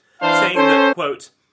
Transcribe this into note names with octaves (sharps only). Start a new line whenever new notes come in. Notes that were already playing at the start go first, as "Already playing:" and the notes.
E3 D4 C5 F5
C#4 A4 C5